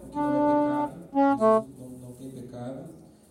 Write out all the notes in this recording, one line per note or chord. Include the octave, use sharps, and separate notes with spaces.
D4
C#4
A3